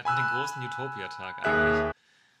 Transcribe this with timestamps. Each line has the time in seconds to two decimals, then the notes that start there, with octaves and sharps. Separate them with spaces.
0.05 G#5 B5 E6 F#6
1.44 D#2 G#4 E5 F#6